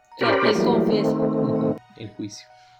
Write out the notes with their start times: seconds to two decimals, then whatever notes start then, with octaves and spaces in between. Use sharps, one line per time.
0.21 C#4 G4 A#4 C5 D5 B5
0.55 E3 F#3 G3 A3 A#3
0.92 D#3 A3 C4